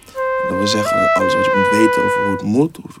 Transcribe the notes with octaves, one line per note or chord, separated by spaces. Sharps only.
C5
C5
E5
C5
B4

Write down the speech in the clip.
En dat wil zeggen dat alles wat je moet weten over hoe het moet, of